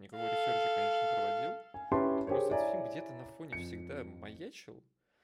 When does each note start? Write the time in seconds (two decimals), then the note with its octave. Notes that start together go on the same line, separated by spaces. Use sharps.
0.17 A4 F5
1.74 G#5
1.92 C#4 E4 G4 B4 A5 C6
2.27 G4 G#4 A#4 C5 C#5
2.50 E4 C#5 D5 E5 G#5 A#5
3.53 F2 C#7